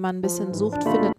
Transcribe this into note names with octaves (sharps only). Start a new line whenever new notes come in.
F3
G#2 E3
D4
D#2 B2 A3 D4 F4 B5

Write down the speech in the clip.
man ein bisschen sucht, findet